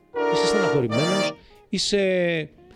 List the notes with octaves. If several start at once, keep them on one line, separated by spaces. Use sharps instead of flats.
D4 E4 F#4 A4 A#4
C2 D#3 A#3 D5